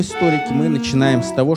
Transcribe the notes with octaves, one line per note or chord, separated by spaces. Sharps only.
A4 F#5
A#3
F#3 E4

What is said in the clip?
историки, мы начинаем с того,